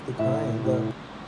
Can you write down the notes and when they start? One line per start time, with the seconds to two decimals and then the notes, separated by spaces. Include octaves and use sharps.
0.19 A2 E5
0.64 A2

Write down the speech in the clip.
ਦਿਖਾਇਂਦਾ